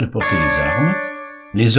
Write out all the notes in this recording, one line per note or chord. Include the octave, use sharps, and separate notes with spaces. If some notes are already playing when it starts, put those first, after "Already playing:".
D4 C#5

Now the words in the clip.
de porter les armes, les